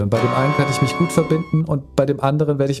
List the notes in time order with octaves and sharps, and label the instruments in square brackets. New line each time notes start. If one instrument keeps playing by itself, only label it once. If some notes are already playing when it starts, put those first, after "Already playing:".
[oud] F2 D3 F#3 [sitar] G#2 [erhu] C#6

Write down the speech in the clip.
Und bei dem einen kann ich mich gut verbinden und bei dem anderen werde ich